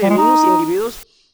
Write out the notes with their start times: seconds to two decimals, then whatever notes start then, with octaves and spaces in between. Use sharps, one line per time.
0.02 G3
0.10 G#3
0.18 D#4